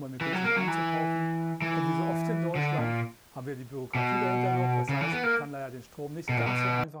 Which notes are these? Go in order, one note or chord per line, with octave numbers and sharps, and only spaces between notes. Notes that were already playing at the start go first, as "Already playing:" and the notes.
E3
F#3
A#3
F#3
E3
E3
D3
A#2
B2
C#3
E3
B3
A#3
B2
A#2
B2